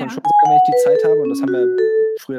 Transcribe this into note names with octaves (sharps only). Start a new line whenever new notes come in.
G#5
F#5
B4
A4
C#4
F#4
A4